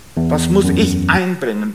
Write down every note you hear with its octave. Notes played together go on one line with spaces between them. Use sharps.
E2
F#2